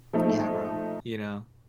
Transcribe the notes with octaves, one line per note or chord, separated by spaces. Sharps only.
F3 A3 D#4